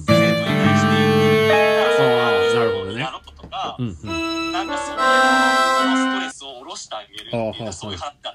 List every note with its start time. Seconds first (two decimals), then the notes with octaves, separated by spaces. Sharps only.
0.09 A2 E3 F3 D5
0.46 D3 G3 A3
0.63 G#2 D3 G4
1.50 D#5 G#5
1.85 B3 A#4
4.07 E4 E6
4.68 D4 C#5
4.98 B3 C4 D4 C5 E5 G5
5.79 C4 F#5 C6